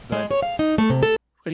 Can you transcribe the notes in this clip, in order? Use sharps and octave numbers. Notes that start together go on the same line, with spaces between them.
G#3
C#5
F5
D#4
A3
C3
A4